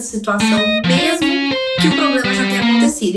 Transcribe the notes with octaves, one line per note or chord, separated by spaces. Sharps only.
A3
D#5
F3
F4
C#4
C5
F3
C#4
G3
A#3